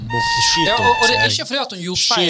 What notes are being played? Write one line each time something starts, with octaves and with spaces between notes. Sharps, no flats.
A#5
A5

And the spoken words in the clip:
Bort, skyt Ja, og, og det er ikke fordi at hun gjorde feil.